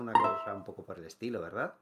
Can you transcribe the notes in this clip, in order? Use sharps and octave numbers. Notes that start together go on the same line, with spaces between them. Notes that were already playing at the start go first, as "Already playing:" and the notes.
E5 A#5 C6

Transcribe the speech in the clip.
una cosa un poco por el estilo, ¿verdad?